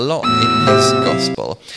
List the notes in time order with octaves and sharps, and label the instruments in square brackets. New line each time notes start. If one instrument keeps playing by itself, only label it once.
[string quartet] E2 A2 F#4 [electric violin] E6
[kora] C3
[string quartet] F#3 E4 F5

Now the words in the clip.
lot in his gospel.